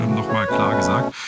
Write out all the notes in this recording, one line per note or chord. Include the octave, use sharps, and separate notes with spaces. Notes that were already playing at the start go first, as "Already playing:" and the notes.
Already playing: C#3 E3 A3
F#4
C#5
B2 A3 C#4 B4
B4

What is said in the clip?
ähm, nochmal klar gesagt.